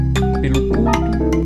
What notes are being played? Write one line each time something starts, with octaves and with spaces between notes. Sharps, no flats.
F#5
C#2
E3 G3 A#3 D4 F4
E5 A5 A#5 D#6
F5
B3 C4 D#4 E4 A4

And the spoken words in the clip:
pelo culto